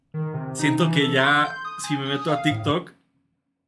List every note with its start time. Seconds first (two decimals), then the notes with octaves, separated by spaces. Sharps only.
0.14 D#3
0.34 C3
0.59 D#4
0.78 E3
0.99 A4
1.20 C6
1.44 G6
1.65 D#6
1.84 G#5
2.05 D#6
2.28 F5
2.51 A2